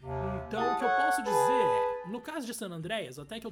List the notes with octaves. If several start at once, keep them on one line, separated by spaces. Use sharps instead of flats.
D#2 C3
E4 G4 G#4 F#5 A5 D#6
A4 C#5 F#5
G#4 B4 A5